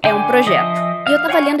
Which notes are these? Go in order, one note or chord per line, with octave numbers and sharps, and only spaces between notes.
D3 G5 G#5 D6
F3 D#5 E5 D#6
F5
C#5 F5 F#5 G#5 C#6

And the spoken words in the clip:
é um projeto. E eu estava lendo